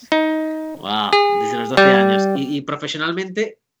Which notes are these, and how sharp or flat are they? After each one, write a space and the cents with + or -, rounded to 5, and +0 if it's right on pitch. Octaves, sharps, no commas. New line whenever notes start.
D#4 +15
G#4 -35
G3 -10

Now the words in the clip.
wow, desde los 12 años. Y, y profesionalmente,